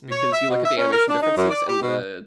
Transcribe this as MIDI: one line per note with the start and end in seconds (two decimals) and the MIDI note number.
0.11 0.31 73
0.32 0.48 76
0.49 0.62 47
0.65 0.73 76
0.77 0.90 61
0.92 1.02 70
1.08 1.19 62
1.21 1.33 63
1.36 1.49 42
1.49 1.64 74
1.68 1.79 67
1.80 1.96 47